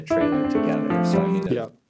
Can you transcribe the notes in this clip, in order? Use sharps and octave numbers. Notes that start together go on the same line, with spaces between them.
E4
D4
C4
C4
A3
F3
G3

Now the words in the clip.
trailer together. So I made a Yeah.